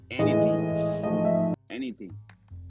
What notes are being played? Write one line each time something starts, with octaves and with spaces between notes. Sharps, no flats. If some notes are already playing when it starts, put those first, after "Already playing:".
A2 E3 G#3 D#5
G#2 F3 A3 D#5
E5